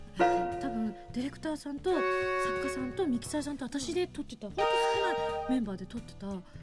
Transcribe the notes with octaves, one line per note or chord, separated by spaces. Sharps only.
F4 A4 B4 C#5 F5 A#5
F#4 C#5
A#4 D#5 G5 A#5